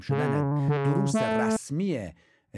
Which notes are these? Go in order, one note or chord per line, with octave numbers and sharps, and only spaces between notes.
C#3
D3
C#3
D3
C#3
D3
C#3
D3
C#3
A3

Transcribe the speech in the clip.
شدن دروس رسمی